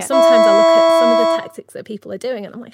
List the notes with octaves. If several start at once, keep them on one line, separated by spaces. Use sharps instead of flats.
E4 E5 C#6